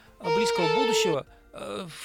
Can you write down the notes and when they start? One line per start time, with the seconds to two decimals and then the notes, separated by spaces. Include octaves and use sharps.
0.25 A#4
0.60 A4